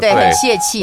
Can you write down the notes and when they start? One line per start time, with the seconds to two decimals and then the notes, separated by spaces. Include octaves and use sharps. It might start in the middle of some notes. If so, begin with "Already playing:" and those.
0.11 G#5
0.18 F#5
0.26 G5
0.34 G#5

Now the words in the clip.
对，很泄气。